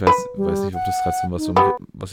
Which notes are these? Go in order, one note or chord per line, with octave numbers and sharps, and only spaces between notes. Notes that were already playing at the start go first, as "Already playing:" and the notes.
B4
G3
F#5
D#4
B3 G4